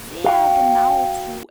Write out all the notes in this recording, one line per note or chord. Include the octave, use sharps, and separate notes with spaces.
F#4 F5 G5